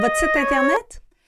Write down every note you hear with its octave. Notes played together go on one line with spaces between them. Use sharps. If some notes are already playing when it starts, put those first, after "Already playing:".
Already playing: D#5
C#5